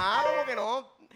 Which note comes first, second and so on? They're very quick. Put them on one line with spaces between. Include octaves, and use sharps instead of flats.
A#5 D6 D5 C5